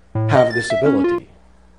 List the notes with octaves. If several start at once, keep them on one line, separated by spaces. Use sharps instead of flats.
A2
D#5
A6
E5
C#4
F4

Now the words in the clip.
have this ability